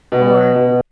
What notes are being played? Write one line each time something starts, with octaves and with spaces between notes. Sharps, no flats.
B2
B2